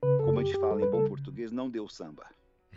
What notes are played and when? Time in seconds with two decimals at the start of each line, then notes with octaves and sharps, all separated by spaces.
0.03 C#3 B4
0.19 A4
0.26 F#2
0.37 G4
0.48 F#2
0.54 G4
0.71 G3 A4
0.82 B4
0.93 C#3 A4